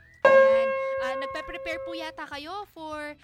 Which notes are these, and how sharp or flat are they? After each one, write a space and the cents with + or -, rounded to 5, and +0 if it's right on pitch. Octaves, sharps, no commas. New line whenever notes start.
C5 +40